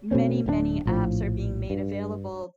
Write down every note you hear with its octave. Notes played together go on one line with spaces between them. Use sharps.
B2 A3 C4 C#4
D1 G2 D4
A#1 A2 F3
G2